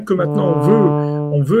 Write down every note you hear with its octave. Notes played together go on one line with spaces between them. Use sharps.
D3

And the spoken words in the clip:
que maintenant on veut, on veut